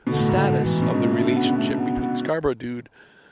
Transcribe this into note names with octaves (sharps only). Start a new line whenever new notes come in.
B2 D3
A2
G#2
A2 D3
E3
B2
C#3 G#3
A3
D3
B3
C#3
B2
A3
B3
B3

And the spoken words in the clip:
status of the relationship between Scarborough Dude,